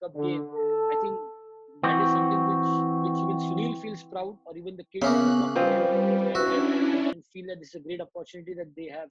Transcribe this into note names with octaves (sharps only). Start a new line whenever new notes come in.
D3
A4
E3 C4 F#4
C#3 A#3 B3 C#4 E5 F#6
F3 G3 C4 B4 D#5
C#4 D4 E4 F#4 E5